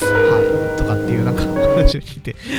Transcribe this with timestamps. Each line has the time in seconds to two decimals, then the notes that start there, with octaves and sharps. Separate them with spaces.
0.01 G#2 B4
0.15 A#4
0.27 D#3 B4
0.53 D#3
0.78 G#2
1.05 F#3
1.30 D#3
1.56 C#3 C#5